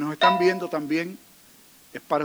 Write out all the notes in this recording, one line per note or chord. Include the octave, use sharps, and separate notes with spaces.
E5 F5 B5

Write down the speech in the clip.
nos están viendo también es para